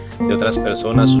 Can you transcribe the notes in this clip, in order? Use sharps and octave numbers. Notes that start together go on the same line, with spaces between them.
A#3
F4
C3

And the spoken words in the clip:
de otras personas, su